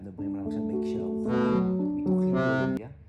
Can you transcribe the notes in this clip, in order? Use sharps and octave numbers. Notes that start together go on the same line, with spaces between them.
D4
A3
F#4
A3
B2 A3
F#3
D4
F#3
C3 C4
G3